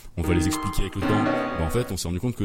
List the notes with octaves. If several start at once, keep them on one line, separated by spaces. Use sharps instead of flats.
D#3
C6
C#2 B2 D#3 C4 C#4
B3 C#4 C#5 D#5